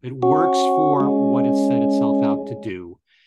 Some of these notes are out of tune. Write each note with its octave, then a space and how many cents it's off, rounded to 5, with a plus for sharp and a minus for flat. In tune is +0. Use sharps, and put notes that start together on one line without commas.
C#4 -30 F#4 +0
G#3 +0 C#4 +0